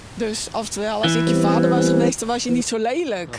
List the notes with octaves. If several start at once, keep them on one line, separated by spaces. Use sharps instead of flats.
E3
G3 B3 C4
E3 B3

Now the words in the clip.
Dus oftewel, als ik je vader was geweest, dan was je niet zo lelijk.